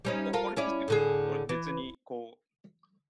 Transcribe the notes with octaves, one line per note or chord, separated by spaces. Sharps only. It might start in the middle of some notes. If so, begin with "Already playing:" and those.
G3 C#4 D#4
F4 A4 A#4
C#4 E4 D5
A2 D3 G#4
E3